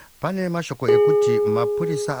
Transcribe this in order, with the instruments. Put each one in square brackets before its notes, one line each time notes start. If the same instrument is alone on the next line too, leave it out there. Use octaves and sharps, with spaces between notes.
[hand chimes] G#4